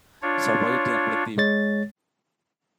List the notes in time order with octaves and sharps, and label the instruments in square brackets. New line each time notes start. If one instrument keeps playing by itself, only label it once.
[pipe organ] D4 F4 C#5
[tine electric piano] G#3 C#5 A6